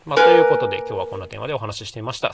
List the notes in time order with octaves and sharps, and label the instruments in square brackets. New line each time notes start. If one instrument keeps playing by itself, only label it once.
[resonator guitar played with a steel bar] A#3 A#4 B4 G#5 A#5